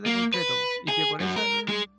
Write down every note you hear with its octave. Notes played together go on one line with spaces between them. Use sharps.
A#3
B4
G#4
F#2
A#4
G#3